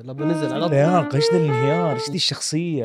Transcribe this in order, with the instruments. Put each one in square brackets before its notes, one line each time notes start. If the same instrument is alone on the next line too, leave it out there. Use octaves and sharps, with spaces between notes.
[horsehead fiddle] D#4
D4
A#4
A4